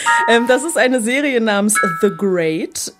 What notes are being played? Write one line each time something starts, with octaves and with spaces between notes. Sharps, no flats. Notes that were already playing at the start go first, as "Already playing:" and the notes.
A#5 D#6 F6 G#6 A#6
E6 F#6 G#6 C#7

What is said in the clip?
Ähm, das ist eine Serie namens The Great.